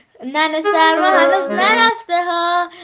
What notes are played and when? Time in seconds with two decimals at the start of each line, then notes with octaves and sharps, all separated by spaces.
0.65 G#4
0.97 D#4
1.07 D#4
1.12 C#4
1.49 G#3
1.59 B3